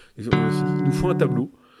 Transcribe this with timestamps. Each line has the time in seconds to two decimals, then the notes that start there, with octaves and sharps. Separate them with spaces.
0.33 D3 F#3